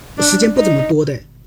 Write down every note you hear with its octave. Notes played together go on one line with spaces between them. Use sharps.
D4
D#4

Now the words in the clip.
时间不怎么多的。